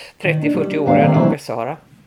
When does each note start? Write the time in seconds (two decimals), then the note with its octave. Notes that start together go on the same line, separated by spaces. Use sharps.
0.25 D#3
0.42 D4
0.54 G3
0.86 D#2 G#2 B3 D4 G4 F5
1.00 C3 D#3 G3 C4
1.16 E3 F#3 G#3 C4 E4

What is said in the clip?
30-40 åren om Västsahara.